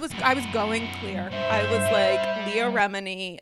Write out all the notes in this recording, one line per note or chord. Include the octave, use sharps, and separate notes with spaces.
F#2 B3
G2 C5 E5
G3